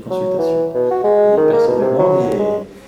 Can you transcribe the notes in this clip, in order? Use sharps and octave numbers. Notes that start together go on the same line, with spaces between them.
F#3
E3
B2
F#4
G#3
D#3
A#3
B2
C3
F#3
C2
G#3